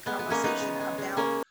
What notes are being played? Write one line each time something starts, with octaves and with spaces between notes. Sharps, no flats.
G#3 B3
B3
E3
A#3 C#4
G#3 B3 D#4
C#3
G#3
G#3
C#3 A#3 C#4